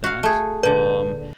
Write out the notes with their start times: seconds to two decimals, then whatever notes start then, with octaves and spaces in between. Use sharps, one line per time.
0.04 F#4 F5
0.23 A3 G#4
0.63 A#2 D3 B4